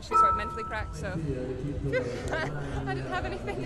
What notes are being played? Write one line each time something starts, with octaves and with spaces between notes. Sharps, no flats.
F4 A4 A#4 A#5 E6